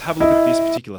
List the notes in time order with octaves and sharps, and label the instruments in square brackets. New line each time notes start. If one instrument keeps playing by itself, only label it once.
[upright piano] E4 [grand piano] D#5